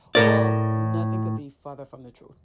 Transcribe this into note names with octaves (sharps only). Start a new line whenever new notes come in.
A2 A#4 D5